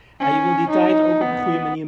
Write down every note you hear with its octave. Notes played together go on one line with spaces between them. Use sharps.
C#4
D#4
B3